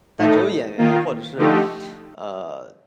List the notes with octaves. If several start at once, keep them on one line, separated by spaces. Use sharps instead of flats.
A2 A3 D#4
D#3 A#3 F4
D3 F3 A3 D#4 G4